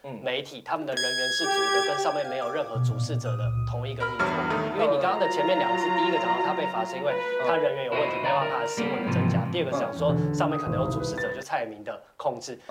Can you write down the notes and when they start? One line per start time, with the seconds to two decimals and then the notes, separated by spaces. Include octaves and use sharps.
0.97 G#6
1.43 G4
2.24 F5
2.42 D6
2.75 B2
2.91 A#2
3.26 D#6
3.44 C#2
4.00 A#4 B5 F6
4.19 E2 G2 F#4 C#5 F6
4.50 D#3 A3
5.03 F#3 F4 A#5
7.08 B4
7.92 E4 F#4 A4 B4 C5 D#5
8.23 D3 D5 A#5
8.41 A#4
8.77 G3 A#3 B3
9.07 G#2 C3 E3 F3
9.74 C#4
9.96 E2
10.09 D3
10.52 D#6
10.66 G#1
10.85 C2
11.00 B4
11.18 A6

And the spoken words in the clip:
媒体，他们的人员是足的，跟上面没有任何主事者的同一个运作吗？因为你刚刚的前面两个是第一个讲到他被罚是因为他人员有问题，没办法新闻的真假。第二个讲说上面可能有主事者，就蔡明的控制。